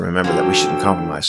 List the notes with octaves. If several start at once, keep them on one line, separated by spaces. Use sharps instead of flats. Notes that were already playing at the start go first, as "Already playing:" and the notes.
F#2 D3 F3 A#3 F#4 G5 E6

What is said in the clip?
remember that we shouldn't compromise